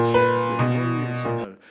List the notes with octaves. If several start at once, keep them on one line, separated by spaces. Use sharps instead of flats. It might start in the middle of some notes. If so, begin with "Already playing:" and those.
Already playing: A#2
B4
B2
A#2